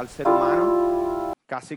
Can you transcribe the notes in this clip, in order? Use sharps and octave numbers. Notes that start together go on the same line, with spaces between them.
G3 E4 F4